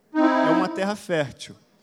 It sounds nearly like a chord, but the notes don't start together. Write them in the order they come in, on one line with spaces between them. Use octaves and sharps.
D#4 C4 E4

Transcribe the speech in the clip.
é uma terra fértil